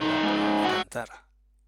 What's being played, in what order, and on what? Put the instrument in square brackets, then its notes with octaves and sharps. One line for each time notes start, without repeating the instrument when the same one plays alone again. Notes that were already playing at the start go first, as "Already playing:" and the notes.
Already playing: [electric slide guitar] C#3 D#4 D#5
G#3
F#4 F#5